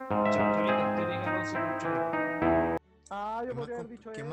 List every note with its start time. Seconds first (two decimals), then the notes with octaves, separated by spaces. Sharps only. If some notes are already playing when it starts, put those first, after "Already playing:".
Already playing: C4
0.11 G#2
0.25 E5
0.39 G#2
0.69 C4 G#4
0.98 C4
1.27 D#4
1.55 C4 E4
1.85 E3
2.13 D#4
2.42 E2 E4